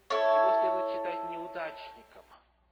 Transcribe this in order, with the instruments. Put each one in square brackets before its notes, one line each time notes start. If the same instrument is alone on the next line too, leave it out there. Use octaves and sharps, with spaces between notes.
[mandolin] E4 A4 C#5